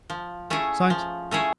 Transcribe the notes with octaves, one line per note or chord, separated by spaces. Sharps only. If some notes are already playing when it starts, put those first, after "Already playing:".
F3
A3 C#4 E4 G#4
F3
A3 C#4 E4 G#4